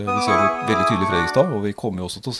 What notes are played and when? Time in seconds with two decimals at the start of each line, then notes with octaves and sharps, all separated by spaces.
0.07 B3 D#6
0.17 D6
0.27 E4 C#6
0.30 G#4
0.38 D#6
0.48 B3
0.58 D#6
0.67 E4 G#4 D6
0.78 D#6
0.87 A3 D6
1.02 C#6
1.09 D4 F#4
1.16 D6